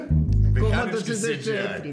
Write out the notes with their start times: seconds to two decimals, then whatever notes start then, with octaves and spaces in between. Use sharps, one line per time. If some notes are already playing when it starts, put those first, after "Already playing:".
0.10 D#2
0.28 G#1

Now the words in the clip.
Mehanički 64, CGI.